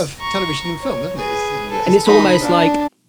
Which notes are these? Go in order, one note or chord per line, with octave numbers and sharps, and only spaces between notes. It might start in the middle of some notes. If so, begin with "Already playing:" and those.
A#5 C#6
C#5
G#4 B4
A4 B4
D#4 B5
D4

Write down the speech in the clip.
of, television and film, isn't it? It's, it's, Yeah. and it's almost like